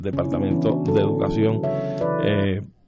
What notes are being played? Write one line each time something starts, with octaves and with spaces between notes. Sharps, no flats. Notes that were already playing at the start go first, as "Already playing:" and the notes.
C#3 C#4
E4
B3 D4
E3 C#4 E4
D4 F#4
D3 F#4 A4
F#3
C#3 C#5 E5
E3 B4 D5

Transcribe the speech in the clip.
Departamento de Educación eh,